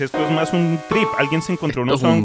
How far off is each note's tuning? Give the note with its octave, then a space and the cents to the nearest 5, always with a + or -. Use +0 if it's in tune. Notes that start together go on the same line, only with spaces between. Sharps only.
D#4 +0 F#4 +0 C5 +0
A4 +0 C#6 +0